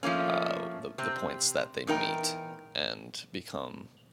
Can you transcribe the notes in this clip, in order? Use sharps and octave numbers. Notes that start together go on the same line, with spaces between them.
F3 A3 A#3 C#4
C3 C4
E2 D#4 A#4 G5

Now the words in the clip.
uh, the the points that they meet and become